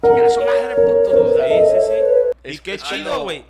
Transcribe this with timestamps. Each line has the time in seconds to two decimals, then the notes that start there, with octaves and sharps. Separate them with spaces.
0.03 A#4 F#5
0.40 C#5
0.77 A#4
1.04 C#5
1.13 A#4 C5
1.27 B4
1.39 E5
1.50 A4 D#5
1.69 C#5
1.88 C#5
2.01 C5
2.06 B4